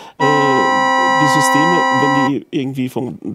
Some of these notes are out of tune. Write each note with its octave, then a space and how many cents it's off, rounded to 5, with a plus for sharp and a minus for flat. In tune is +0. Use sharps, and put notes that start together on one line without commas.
C4 +0 B5 -25